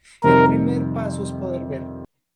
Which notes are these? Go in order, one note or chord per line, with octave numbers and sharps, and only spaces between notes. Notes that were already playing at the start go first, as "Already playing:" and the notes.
F2 C3 D#3 G3 C4 A#4